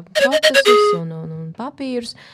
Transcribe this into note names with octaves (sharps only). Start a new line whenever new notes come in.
D#5
C#5
D#5
D#5
C#5
G#4